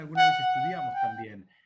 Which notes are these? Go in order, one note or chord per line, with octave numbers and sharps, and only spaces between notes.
F#5
F#5
G5